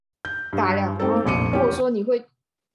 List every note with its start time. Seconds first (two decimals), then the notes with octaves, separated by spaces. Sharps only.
0.25 G6
0.53 G2
0.99 A3 C4 D#4 A4
1.25 F1 A#1 D6 C#7 D#7
1.51 E2 C#4 G4